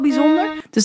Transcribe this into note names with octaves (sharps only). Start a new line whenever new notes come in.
D#4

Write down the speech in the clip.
bijzonder. Dus